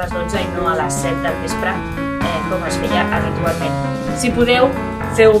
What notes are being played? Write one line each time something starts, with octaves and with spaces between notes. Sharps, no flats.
A3
F#2
F#3
C#3
C#4
F#2
A3
E3
C#4
G#2
E3
F#2
G#3
F#1
E3
C#3
C4
D#2
E3
F#2
A3
F#1